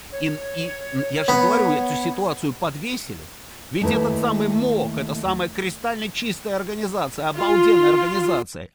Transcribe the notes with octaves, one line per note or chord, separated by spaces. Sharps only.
C#5
B3
D#2 A3 D#4 E4 B4
F4